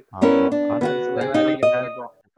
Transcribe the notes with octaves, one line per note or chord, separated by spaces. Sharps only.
G3 B3 C#4 E4 A#4
D4
B3 F#4 F#5
G#4
D#4 G4
D#5